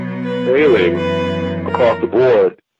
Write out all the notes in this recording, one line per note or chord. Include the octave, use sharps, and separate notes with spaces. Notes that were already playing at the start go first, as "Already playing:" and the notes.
Already playing: B2 F#3 B3
B4
F#2 E3 B3 B4
B4
A#4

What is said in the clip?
failing across the board,